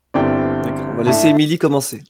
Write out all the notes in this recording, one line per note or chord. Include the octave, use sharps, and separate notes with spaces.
G1 G2 D3 C4 E4 D5 G5
A2 A3 D4 E5 A5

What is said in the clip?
D'accord, on va laisser Émilie commencer.